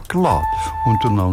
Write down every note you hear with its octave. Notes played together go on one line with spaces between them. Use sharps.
A5
A5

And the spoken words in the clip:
klāt. Un tur nav